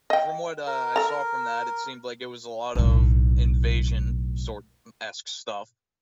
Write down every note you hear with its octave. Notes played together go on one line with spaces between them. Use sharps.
D#5 G5
A#4
A4 A#5
B1 A2